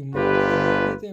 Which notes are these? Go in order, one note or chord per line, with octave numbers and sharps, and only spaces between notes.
G1 F4 G4 B4